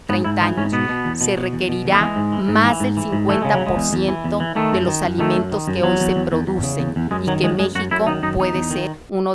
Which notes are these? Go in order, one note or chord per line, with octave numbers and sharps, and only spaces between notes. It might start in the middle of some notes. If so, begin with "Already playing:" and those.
G#2 B3
G#2 E4
E3 D#4
G#2 C#4
B2 B3
B2
E2
B2
B2
E2
B2
E2
A3
E3 G#3
G#2
E3
G#2
E3
G#2
E3
G#2
E3 A3
C#3 G#3
F#3
C#3
G#3
E2
E2
E3
E2
E3
D#3 A3
F#2
D#3
F#2
D#3 A3
F#2
D#3
F#2
E2 F#3
E2
E2
E2
E2
C#3
E2
E2
F#2 G#3
D#3 F#3
F#2 G#3
F#2 G#3
F#2 F#4
F#2 E4
D#3 D#4
F#2 D#4
E2 D#4
E2
D#3